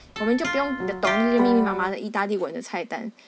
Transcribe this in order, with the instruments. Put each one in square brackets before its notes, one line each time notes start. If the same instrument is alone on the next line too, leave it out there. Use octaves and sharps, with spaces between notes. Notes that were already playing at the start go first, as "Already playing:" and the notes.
[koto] A4
F4
[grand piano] F#3
[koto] F4 G4 [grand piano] E5
[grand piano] G3 F#5 B5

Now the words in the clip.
我们就不用懂这些密密麻麻的意大利文的菜单，